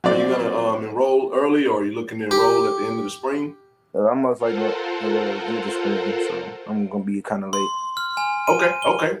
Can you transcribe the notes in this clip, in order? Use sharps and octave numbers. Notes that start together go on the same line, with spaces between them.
F#3 C4 D5
G4
F4 A4 A#4 C5 F#5
C6
F6
G#5
D#7
G7